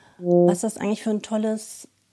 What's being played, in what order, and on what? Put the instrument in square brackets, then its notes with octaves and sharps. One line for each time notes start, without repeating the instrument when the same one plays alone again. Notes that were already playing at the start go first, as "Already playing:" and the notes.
[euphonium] F3